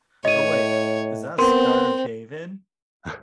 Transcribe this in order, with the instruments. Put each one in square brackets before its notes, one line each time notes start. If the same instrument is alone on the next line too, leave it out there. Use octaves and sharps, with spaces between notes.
[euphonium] A2 [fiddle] C#5 [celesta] D#5 D#7
[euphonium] B3 [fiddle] C4 [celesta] A#4 C6